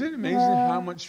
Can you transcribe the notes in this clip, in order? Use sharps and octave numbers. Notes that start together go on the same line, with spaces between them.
C4
B3